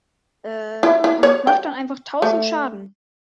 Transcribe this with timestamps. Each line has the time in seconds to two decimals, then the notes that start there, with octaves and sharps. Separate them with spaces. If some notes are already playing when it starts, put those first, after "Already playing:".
0.83 E4
1.04 E4
1.23 C#5
1.47 G5
2.22 A3